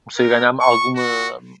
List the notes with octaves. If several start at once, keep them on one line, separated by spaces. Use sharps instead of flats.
A#4
C#6
F#4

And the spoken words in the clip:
comecei a ganhar alguma